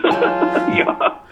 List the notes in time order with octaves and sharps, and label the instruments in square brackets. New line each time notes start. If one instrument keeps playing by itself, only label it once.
[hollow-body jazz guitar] E3 F#3 G#3 [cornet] F4 [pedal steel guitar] G#5 A5 G6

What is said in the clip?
ja,